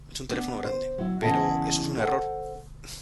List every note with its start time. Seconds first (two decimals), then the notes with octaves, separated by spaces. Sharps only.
0.29 B3 D4
0.65 C5
0.98 F#3 E4
1.22 E2 C#3 E4 D#5 F#5 A5
1.97 A4 C5 F#5